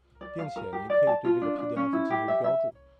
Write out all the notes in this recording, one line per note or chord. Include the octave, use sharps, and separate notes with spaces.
D5
F5
A#4
G4
D5
A5
F4
D4
D4
C#4
E4
G4
E5
E5